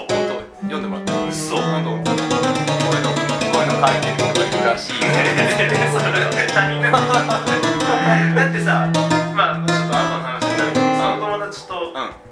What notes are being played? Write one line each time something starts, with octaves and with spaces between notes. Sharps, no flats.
F#3 G#3
G3
D#3 A3 B3
E3 A3 B3
D#3 A#3 C4
B3 C#4
B3 C#4
C4 D4
D3 C4 D4
C#4 D#4
C#4 D#4
D4 E4
C#4 D#4
D4 E4
C#4 D#4
A3 B3
D3 G#3 A#3
A3 B3
G#3 A#3
G3 A3
F#3 G#3
F3 G3
F#3 G#3
B3
D3 G#3 A#3
A3 B3
A#3 C4
G#3 A#3
D3 G#3 A#3
A#3
G3 A3
G3 A3
F#3 G#3
G3 A3
D3 A#3 C4
B3 C#4
C4 D4
A#3 C4
D#3 B3 C#4
D4 E4
C4 D4
E3
E3
C#4 D#4
D#4 F4
E3
D#4 F4
D4 E4
D#3 C#4 D#4
E4
C#4 D#4
C4 D4